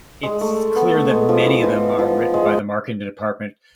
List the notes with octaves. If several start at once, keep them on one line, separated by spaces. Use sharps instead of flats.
G#3
A3
B3
A3
G#3
F3
E3
E3
F3
G#3